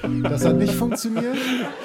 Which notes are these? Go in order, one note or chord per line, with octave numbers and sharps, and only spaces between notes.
B2 B3 D4
F3 B3 D4 G4 C5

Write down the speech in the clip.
Das hat nicht funktioniert.